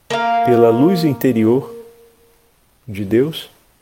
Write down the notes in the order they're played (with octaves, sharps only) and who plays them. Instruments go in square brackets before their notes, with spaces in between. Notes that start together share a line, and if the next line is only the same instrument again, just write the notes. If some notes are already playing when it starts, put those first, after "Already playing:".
[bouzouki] A#3 F5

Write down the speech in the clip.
pela luz interior de Deus,